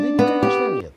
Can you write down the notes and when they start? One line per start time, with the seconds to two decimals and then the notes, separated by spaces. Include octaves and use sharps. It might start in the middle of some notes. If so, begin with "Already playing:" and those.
Already playing: D4
0.19 B3
0.43 G4